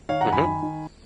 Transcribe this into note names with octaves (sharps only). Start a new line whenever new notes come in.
D#3 C#5 F5
F#5 A#5
F#2
G#5 B5
D#3
D#3